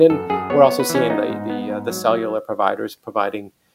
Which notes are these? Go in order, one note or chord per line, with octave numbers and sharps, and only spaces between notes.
F#2 A4
F#2 G#4
B3 C#5
C#5
B3
B4
E3
C#4
B3 D#4
G#2
B3
G#2
F#3
F#3